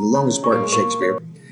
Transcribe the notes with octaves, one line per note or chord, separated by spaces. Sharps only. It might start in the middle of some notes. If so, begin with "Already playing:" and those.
Already playing: A#5
C#3 C#5
G#3 C#6
A#3
G#3
A#3 C#6
C#5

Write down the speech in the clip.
the longest part in Shakespeare.